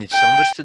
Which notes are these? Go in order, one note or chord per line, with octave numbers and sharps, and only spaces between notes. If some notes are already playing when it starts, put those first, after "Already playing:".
G5